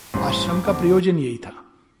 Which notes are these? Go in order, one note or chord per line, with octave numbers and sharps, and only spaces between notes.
A1 G2 E3 C4 C6
C6
D6
E2 D3 C4 D6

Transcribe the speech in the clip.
ashram का प्रयोजन यही था